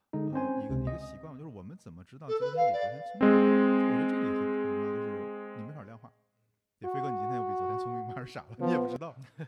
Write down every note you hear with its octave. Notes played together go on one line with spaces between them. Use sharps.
D3 G#3 D#4
C4 C#4 C5 G#5
C#2 C3
D#5
A4
B4
F5
D5
G#3 C4
F#4
F3 B3